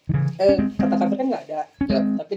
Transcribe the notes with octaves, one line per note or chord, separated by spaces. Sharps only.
D#3
C#3 E3
C#4
G#3 C4
G#3 C4
C#4
G#3 C4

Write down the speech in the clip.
eh, kata kafir kan nggak ada. Ya. Tapi